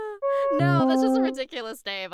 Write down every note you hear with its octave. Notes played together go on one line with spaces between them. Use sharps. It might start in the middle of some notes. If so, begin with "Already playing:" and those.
C#5
C#3
C4